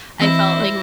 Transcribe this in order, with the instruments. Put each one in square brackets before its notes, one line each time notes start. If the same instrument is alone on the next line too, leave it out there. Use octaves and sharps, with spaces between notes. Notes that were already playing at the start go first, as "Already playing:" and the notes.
[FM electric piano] E3 C4 D#5 [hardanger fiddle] E4 C5 [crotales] E6 A#6 B6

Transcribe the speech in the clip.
I felt like Mhm.